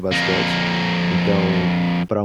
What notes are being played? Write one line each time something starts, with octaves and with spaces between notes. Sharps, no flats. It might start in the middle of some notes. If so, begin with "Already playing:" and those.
F2 A#3